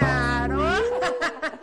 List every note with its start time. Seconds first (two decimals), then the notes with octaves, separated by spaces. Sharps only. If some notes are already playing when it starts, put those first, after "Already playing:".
0.01 C#2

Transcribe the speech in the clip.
Claro.